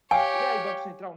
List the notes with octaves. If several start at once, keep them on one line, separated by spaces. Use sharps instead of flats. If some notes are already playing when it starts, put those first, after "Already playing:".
G4 C#5 F5 G5 G#5